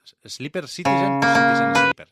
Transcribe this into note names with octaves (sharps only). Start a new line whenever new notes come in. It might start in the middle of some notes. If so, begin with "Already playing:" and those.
C#3
A#3
A#3
B4